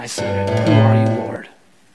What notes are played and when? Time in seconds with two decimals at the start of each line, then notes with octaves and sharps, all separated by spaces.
0.18 G2
0.47 A2
0.57 G2
0.66 A2
1.06 G2